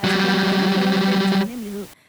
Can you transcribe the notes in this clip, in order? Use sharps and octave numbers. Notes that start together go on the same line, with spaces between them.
F#3 G3